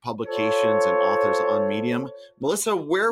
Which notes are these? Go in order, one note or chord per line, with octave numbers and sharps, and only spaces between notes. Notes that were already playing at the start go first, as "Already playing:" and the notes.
F4 A4 C5 C#5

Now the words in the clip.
publications and authors on Medium. Melissa, where